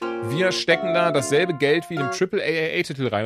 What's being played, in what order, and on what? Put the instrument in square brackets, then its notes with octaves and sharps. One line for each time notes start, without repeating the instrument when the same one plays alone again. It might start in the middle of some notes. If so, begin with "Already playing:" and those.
[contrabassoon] A#2 [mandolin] C#4 G4 C5
[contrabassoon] D2 [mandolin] F4 F#4 E5
[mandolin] F4
[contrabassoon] F#3 [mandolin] C#5 F5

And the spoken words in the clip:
wir stecken da dasselbe Geld wie in einem Triple-AAA-Titel rein.